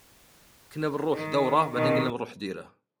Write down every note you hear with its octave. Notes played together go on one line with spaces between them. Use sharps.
D#3
B2 D#3